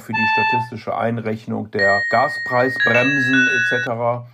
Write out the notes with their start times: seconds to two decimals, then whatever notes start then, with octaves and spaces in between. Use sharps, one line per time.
0.14 A5
1.79 A#6
2.80 G#6
2.95 E7
3.33 F#6
3.48 F#6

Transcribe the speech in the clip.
für die statistische Einrechnung der Gaspreisbremsen etc.